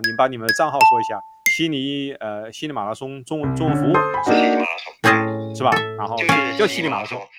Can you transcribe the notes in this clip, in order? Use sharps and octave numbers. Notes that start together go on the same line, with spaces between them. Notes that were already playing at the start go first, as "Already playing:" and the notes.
G#6
G#6
A5
C7
C2
D3 C#4
A4 C5 C6 D#6 G6
G#5 B5
A#3 D4 D#4 F#4
A2 C4 C#4 G#4 D#5 A5
A4 E5
C#4 F5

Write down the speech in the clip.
你们把你们的账号说一下，悉尼呃悉尼马拉松中文中文服务是悉尼马拉松对是吧？然后就是就悉尼马拉松